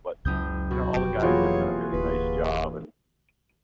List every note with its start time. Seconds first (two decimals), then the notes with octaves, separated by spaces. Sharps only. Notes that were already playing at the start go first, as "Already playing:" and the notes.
0.25 F#1 C#2 C#4 D#6 G6
0.71 B2 F#4
0.94 F1 F#3 G4
1.22 E3 A#3 F4 F#4 G#4 C#5
1.93 D1 B4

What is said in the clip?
But you know, all the guys have done a really nice job, and